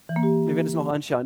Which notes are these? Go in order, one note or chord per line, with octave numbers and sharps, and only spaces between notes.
E3
A#3
G4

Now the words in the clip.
wir werden es noch anschauen.